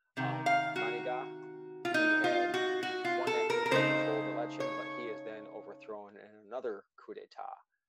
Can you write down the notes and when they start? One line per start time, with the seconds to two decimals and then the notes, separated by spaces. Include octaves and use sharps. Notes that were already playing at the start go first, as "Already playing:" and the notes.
0.17 C3 D#3
0.46 F5
0.76 F#4
1.85 F4
1.94 D#4
2.24 F4
2.54 F#4
2.83 F#4
3.05 F4
3.27 A4
3.50 A#4
3.66 A#4
3.71 C#3 A3 D#4 C5
4.60 C#5